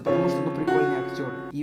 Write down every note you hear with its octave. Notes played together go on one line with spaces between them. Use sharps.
F2 C#3 F3 C#5
F#4